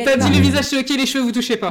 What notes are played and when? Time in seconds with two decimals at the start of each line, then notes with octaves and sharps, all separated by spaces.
0.19 G2
0.31 F#2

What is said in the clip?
être T'as dit le visage ok, les cheveux vous touchez pas.